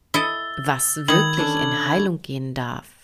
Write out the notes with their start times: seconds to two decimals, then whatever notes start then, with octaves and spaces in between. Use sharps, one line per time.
0.14 E4 A4 D#5 E6 A6 G7
1.08 D#3 D#4 B5 G#6 F#7
1.38 C#4 D4 A4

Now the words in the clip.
was wirklich in Heilung gehen darf,